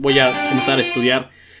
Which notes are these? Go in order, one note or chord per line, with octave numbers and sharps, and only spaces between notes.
G4
G4
D4
G4
F4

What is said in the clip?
voy a comenzar a estudiar.